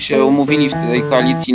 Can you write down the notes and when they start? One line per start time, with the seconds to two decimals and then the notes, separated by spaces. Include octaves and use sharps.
0.12 A3
0.48 D3
0.72 E3
0.96 D3
1.20 E3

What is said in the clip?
się umówili w tej koalicji